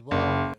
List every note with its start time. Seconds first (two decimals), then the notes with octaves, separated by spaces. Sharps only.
0.11 F#1